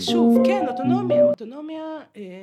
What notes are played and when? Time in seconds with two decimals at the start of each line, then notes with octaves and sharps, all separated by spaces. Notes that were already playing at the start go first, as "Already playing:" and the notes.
0.07 A#3
0.35 C5
0.60 F#5
0.84 B2
1.10 D5